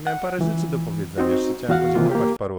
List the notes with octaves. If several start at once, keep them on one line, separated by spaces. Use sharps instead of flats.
F#5
C#2 E3
C4 D#4 F#4
E2 F#4 F5 F#5
C3 D#3 E3 A#3 F4
A#3 G4